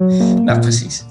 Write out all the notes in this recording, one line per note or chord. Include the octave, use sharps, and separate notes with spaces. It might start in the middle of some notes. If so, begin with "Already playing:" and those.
Already playing: F#3
A#3
A#2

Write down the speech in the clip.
Nou, precies.